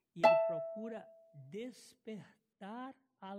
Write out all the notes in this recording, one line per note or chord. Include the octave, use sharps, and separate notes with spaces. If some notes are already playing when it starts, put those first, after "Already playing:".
E5 A5